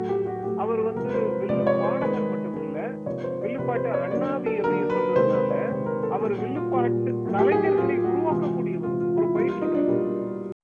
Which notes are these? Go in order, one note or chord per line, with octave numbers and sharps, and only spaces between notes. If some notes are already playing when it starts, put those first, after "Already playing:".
Already playing: A2 F#3 A3 F#4
G4
F#4
A2 F#3 A3 G4
A4
C3 F3 G#3 A#4
B4
C5
C3 F3 G#3 D5
C#5
C5
D#3 G#3 B4
D#3 G#3
C3 F3 A#3 C#5
C5
D5
C3 F3 A#3 B4
C5
C#5
D3 F#3 A#3 D5
A4
D3 F#3 A#3 A#4
B4
C3 D#3 G#3 C5
B4
C#5
C3 D#3 G#3 B4
A#4
A4
A#2 G3 A#3 G#4
F#4
F4
A#2 G3 A#3
A2 F#3 A3
G4
G#4
G4
A2 F#3 A3 F4
F#4
C3 E3 G#3 F4
C3 E3 G#3 F4
F4
E4
B2 G3 A#3 F4
F4
D#4
D4
B2 G3 A#3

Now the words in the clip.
அவர் வந்து வில்லு பாடகர் மட்டும் இல்ல வில்லுப்பாட்டு அண்ணாவி அப்படின்னு சொல்றதுனால அவர் வில்லுப்பாட்டு கலைஞர்களை உருவாக்கக்கூடியவரும் ஒரு பயிற்றுனர்.